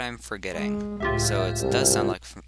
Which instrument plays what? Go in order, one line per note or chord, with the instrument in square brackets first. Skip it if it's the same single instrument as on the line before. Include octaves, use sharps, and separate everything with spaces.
[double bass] G#3
[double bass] C#2 A2 [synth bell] F4 G4 E5
[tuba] C2 [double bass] G#2